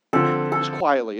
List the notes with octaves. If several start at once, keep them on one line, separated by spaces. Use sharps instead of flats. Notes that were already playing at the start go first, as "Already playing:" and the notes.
D3 F3 C4 A4
A4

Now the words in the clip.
Just quietly.